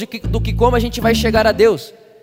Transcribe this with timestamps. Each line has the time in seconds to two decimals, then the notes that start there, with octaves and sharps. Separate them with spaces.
0.24 A1
1.02 D2
1.35 C4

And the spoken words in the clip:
do que, do que como a gente vai chegar a Deus.